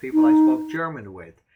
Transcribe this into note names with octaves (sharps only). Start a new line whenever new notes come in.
D#4